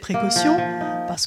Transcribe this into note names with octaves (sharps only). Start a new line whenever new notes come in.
A#3
F3
F3
D#4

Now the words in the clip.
précaution, parce